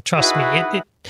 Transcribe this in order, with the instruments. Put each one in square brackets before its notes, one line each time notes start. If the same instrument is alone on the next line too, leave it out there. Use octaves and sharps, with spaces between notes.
[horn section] D#4 E4 F#4 G#4 B4